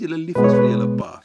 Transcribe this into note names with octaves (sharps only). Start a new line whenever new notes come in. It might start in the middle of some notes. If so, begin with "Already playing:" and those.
B2 G#3 B3 B4
C#5
B4